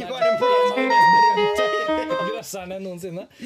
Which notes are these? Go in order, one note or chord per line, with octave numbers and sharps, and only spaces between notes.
E5
B4
C4
A#5
G#4
D#5
D#4
C5